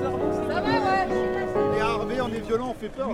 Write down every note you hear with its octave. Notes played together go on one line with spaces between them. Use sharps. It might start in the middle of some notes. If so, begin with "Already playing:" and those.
Already playing: F#2 D#3 F#4 B4
D#4 G#4
C#4 F#4
F#4 B4
G#2 D#3 G#4 C#5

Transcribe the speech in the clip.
Ça va, ouais. Et Harvey, on est violent, on fait peur.